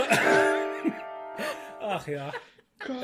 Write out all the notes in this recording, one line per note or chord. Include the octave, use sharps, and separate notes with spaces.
D#4 G4 A4 D5 E5 F5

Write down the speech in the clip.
Ach ja. Gott.